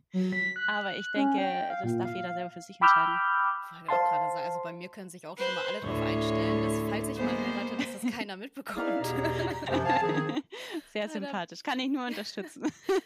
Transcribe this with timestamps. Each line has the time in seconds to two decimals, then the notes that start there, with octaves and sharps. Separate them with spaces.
0.13 F#3
0.33 B6
0.56 F#6
1.16 C#4
1.38 G5
1.70 F5
1.84 A#2
2.05 F5
2.81 G5 B5 D6 E6 F6 G6
3.88 C5 F5 A5 C6
5.38 B4 C5
5.83 D2 A2 C#5
7.16 G#3 A#3 B3 C5
8.76 D#4 E4 G#4 B4 D5 F5
9.01 E2 B2 G4 G#4 A#5
9.67 F#2 C3 F3
9.85 F5 G#5 A5
10.02 D#3 F3 C4 D#4 G#4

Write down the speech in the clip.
Aber ich denke, das darf jeder selber für sich entscheiden. Ich wollte auch gerade sagen, also bei mir können sich auch ja. schon mal alle darauf einstellen, dass falls ich mal heirate, dass das keiner mitbekommt. Sehr sympathisch, kann ich nur unterstützen.